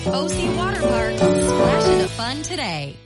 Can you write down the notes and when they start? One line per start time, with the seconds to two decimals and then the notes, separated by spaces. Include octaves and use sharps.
0.06 F#2 F#3 D5
0.44 A2 F#3
0.82 A2 F#3 D5
1.21 F#2 D3 F#3 D5
1.48 B4
1.59 A2 E3 D5
1.72 A4
1.84 F#4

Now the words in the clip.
OC Water Park. Splash into fun today.